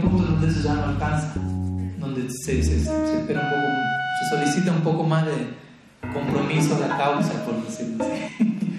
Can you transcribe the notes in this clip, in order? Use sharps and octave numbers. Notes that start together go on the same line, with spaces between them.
A1 G2
F#2
D#2
D#4
F#5
F#5
B1
C#2 G3 A4
D3 E3 G#3 D4 E4 A4
G#5 A5 B5 F#6 G#6
D#5
C4 C#4 D#4 D#5 A5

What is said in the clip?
punto donde eso ya no alcanza. donde se, se, espera un poco, se solicita un poco más de compromiso a la causa, por decirlo así,